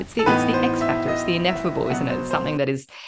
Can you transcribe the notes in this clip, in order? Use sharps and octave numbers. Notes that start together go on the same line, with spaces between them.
A4
A2 E3 B3 D#4 B4
C5
E5
D#5
E5
E5
B2 F#3 B3 F#5
C5
C5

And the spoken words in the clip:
It's the it's the x factor. It's the ineffable isn't it? It's something that is